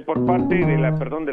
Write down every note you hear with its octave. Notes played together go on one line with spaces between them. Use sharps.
B2
B2
C#4
F3
D#3